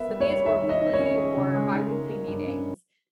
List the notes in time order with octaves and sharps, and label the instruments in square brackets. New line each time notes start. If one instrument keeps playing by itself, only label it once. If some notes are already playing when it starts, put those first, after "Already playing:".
Already playing: [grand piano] B3 A#4 [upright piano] E5
[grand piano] G3
[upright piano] C#5
[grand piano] G3
[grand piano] D#3 [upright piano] E5
[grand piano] D#3
[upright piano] D#5
[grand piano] D#3
[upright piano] C#5
[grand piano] C#4
G#4
C#3
G#3
D#4
A#3
A#3
G2
C#4